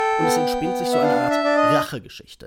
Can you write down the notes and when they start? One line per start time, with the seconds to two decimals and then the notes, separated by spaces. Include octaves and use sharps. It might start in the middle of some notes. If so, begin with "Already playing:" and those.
Already playing: A4 G5
0.21 B3
0.62 B3
0.92 E5
1.02 D4 F5
1.30 E5
1.44 D4 D5
1.57 D#5